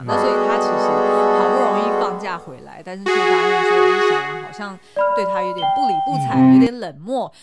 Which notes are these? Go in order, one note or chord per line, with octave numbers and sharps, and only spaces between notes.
G3 G#3 B3 F#4 G#4 A4
F#4 G#4
D5 B5 F6
G5 G7
C3